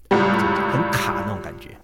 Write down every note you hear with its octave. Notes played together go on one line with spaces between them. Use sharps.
C#2 A2 G3